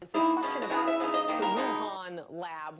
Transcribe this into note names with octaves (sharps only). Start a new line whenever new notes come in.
D#3 A#3 D#4 E4
B2 G#3 C#4
F#4
C#3 E3 B3 G#4
E5
C#3 G#3 D#4
D#5
D#3 A#3 D#4
A#4
B2 G#3 D#4